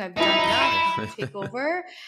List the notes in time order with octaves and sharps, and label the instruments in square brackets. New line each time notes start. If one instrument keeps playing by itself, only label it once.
[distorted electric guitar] D#4 [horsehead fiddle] E4
[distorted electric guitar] D#4
E4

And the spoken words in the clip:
I've done enough. Take over